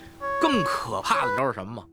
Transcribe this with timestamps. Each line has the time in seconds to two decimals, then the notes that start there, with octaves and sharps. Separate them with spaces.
0.22 C#5
1.14 C#5
1.21 B4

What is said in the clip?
更可怕的，你知道是什么吗？